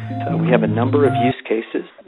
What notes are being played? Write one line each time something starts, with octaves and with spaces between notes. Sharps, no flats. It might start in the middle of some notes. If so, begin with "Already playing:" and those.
Already playing: A2 F5
C4
E3
A3
A2
C4
C3 F5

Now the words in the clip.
So we have a number of use cases